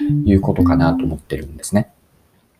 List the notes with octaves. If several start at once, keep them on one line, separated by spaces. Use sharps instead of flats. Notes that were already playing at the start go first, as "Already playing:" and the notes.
Already playing: D4
D3
F2
D3
F2 C4
D3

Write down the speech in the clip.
いうことかなと思ってるんですね。